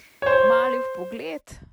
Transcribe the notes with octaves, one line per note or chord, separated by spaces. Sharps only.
C#5
C5